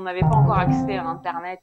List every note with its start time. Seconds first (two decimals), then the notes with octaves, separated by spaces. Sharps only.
0.22 D#3
0.33 C#3
0.44 F3
0.56 D3
0.67 C4